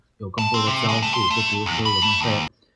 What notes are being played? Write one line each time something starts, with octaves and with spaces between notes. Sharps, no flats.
A5
C4
C3
G#3
A3
C6
A3
E2
B5
A3
D#2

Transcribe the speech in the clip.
有更多的交互，就比如说我们会